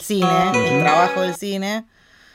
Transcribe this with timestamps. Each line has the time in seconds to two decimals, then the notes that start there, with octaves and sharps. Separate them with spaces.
0.22 F#3
0.54 B4
0.88 C#4